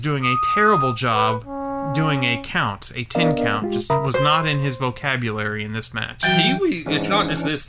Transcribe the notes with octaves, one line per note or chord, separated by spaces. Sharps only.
D#6
B4
C#4
B3 D4 A#4 D5 D#5 F5
G#3 F4 G4
C#3 A#4 E5 A#5 B5 D#6
C5
E3 F#3 F#4 G5
G#2 E3 C#4 D4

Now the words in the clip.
doing a terrible job doing a count, a 10 count, just was not in his vocabulary in this match. Pee Wee, it's not just this